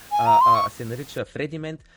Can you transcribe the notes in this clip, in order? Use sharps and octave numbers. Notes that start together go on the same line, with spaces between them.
G#5
A#5
C6
C#6